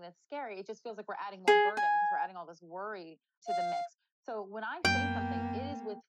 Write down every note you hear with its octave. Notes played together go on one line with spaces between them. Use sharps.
G#4
G#5
F5
F#2 A#3 B3 G5